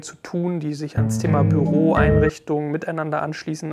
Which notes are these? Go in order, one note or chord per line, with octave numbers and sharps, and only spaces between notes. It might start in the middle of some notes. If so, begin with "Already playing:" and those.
A2
G#2 D#3 E3 G#3
G3 C#4
G1 D2 G#2 G#3 A4 D#5